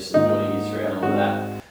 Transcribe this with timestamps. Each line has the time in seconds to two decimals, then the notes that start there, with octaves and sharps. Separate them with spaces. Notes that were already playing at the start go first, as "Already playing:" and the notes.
0.14 G#2 D#3 A#3 D#4 F4
1.03 G#2 D#3 G#3 C4 F#4